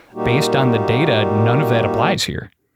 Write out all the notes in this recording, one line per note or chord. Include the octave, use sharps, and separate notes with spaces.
A#2 G3 A#3 D#4 F#4 G4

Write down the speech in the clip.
Based on the data, none of that applies here.